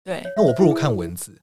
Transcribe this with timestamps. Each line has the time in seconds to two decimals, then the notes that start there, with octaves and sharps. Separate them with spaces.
0.25 C#5
0.36 E5
0.48 C5
0.60 E4
0.71 G#4